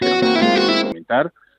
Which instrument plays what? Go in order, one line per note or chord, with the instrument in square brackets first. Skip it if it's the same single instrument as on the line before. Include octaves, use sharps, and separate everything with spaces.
[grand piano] B3 C#4 [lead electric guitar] F#4
[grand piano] A#3 C4 [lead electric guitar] F#4
[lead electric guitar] E4
[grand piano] G#3 A#3 [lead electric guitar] F4
[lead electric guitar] F#4
E4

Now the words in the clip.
quedan cosas que comentar